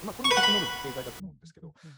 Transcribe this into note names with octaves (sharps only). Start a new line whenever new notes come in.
C#6
B4
F#5
B5